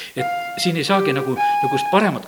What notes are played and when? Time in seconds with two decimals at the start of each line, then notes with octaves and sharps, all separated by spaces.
0.19 F5
0.89 G4
1.36 G#5